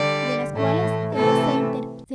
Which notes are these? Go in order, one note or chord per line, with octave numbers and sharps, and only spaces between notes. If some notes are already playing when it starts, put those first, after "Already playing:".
Already playing: D3 G3 D5
A2 E3 A3
C3 E3 A3 A4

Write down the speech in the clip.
de las cuales eh, se, se